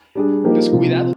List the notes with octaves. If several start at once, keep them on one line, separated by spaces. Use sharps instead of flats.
G3 D4 G#4
F3 A#3 D#4 G4 A#4
C3 F3 C4 F4 C5